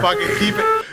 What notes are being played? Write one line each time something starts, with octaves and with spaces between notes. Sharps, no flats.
G#4
G4
G#4
G#4
A4